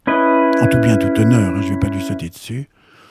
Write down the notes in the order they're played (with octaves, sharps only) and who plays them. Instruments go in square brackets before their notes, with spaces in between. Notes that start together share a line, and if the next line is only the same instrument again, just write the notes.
[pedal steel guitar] C#4 E4 B4 D#5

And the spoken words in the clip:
en tout bien tout honneur, hein, je ne vais pas lui sauter dessus,